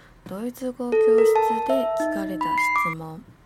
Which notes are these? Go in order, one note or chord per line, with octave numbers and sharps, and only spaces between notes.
A4
A#4
A5
E5
D#4
B5
C7
D6